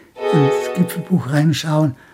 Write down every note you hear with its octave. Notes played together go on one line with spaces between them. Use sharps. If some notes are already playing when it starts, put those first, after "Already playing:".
B3 F#4 G#4 A4 D#5